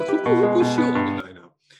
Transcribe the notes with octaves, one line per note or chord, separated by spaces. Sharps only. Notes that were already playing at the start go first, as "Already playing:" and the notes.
Already playing: E4 B4
G4
B2
G#3
B2
B3
G2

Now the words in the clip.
克服しようみたいな。